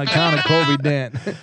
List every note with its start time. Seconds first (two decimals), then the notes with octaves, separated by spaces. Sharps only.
0.07 A3
0.17 F#4
0.26 G4
0.36 F#4
0.46 E4